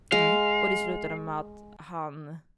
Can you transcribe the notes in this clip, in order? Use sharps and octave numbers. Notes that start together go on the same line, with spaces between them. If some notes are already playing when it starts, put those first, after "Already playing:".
G#3 F5